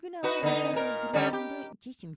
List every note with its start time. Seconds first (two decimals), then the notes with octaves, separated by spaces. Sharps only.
0.23 D#4 F#4 B4
0.43 D3 D#4
0.73 A#2 A#4
1.14 D3 G3 C#4
1.33 G4